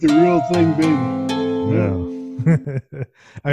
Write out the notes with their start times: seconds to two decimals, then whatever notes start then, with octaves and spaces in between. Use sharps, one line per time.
0.08 D#4 E4 F5
0.54 G#2
0.82 E3 C4
1.29 A4 G#5